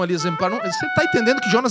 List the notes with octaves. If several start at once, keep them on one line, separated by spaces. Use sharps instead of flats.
A4
C#5
E5
A5
F#5
F#5
F#5
F#5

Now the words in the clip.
ali exemplar. Não, você está entendendo que Jonas